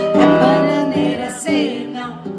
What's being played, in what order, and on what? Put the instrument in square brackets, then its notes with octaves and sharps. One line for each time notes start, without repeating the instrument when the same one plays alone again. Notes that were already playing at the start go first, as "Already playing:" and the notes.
Already playing: [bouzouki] D#5
[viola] E3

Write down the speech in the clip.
É bananeira, sei, não.